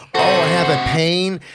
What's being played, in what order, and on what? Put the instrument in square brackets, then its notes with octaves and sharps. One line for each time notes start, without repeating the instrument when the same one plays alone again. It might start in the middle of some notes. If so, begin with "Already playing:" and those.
[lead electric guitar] C3 F#4 [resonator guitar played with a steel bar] A4 D#5 [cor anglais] C5 [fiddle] F#5